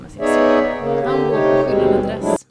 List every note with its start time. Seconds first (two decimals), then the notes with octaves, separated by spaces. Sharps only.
0.20 B3 D#4 G#4 C#5 D5 E5
0.79 C#3 A#3
1.01 D3 G4
1.30 C3 A3 D#4 G4 C#5
1.66 D#2 B2 G3 G#3 C4
2.21 F3 F#3 G#3 A3 D4 E4